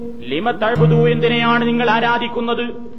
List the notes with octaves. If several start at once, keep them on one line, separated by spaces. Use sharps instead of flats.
D#3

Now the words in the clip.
ലിമ തഴുതു എന്തിനെയാണ് നിങ്ങൾ ആരാധിക്കുന്നത്?